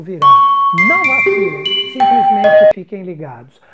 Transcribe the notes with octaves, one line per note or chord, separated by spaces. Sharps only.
C#6
C7
D7
G4
F#7
G5
D#5